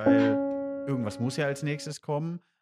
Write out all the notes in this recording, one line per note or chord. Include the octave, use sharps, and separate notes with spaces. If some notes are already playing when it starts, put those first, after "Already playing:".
C#4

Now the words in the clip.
weil irgendwas muss ja als nächstes kommen.